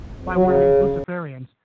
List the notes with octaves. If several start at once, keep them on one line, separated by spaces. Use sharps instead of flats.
F2
F#3
C#3